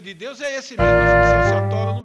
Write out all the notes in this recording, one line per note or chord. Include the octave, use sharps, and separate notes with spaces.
A1 A#2 D#3 F4 D5
G#2 G3